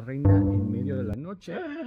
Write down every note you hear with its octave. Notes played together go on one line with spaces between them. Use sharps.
G2